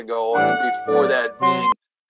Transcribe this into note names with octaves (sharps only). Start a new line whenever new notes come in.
A2 E3 G3 D4 F#5
A2 F#3 B3 D5
C3 F#3 C6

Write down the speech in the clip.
ago, and before that being,